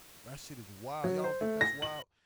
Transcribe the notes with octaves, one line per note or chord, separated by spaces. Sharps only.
F#3
C5
A3
A#6
F#7